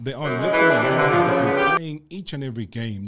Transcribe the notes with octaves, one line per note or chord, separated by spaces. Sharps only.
F#2
G#3
E3
D4
C3
D3
F3
C#3
B3
G4